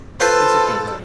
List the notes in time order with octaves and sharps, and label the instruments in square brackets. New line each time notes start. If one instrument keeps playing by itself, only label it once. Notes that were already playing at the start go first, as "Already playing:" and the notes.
[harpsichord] F4 B4 C5 [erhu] A4